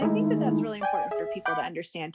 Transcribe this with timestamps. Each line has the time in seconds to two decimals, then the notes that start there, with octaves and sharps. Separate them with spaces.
0.01 D#3 G#3 A3 D#4 E4
0.81 D5 G5 G#5
1.11 G#4 E5
1.45 F#5 B5 D6 G6